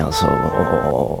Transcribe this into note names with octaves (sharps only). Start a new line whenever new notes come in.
A4
C4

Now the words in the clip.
Alltså,